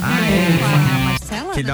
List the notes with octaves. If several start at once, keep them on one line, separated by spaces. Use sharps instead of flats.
B3
A3
G3
F3
E3
C3
D3
C3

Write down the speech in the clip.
Ah, né? é, ele Com a Marcela, Que ele deu né?